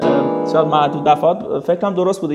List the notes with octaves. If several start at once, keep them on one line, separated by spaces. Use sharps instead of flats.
E3 G#3 A#3 D4 F4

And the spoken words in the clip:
شاید معدود دفعات فکرم درست بوده.